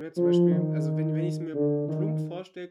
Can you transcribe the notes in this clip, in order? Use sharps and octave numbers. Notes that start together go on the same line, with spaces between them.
F3
D#3
D3
D#3